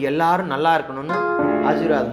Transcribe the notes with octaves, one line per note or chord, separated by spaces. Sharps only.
F4 G#4
D2 D4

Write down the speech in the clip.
எல்லாரும் நல்லா இருக்கணும்னு ஆசீர்வாதம்